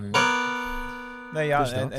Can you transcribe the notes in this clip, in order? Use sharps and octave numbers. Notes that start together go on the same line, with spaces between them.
B3 A#4 C#5 D5